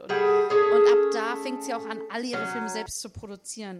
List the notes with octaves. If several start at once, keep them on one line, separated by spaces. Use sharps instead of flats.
G3 A3 G#4 F#5
A3 C#4 G#4
F#3 C#4